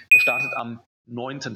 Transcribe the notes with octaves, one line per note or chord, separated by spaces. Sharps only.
D#7